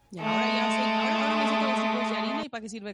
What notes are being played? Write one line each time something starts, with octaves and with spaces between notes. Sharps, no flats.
G#3 A3